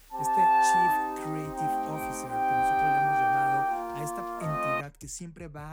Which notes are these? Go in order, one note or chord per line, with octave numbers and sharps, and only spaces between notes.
C4 G4 A5
C4 D#4 G4
A3 C4 D#4 G4 G5
G5
C4 D#4 G4 G5
A#3 D#4 G4
A#3 F4
A3 C4 F4 D#5